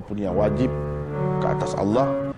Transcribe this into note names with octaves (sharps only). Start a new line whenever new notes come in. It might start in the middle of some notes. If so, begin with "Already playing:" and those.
D2
D3 F#3
C#3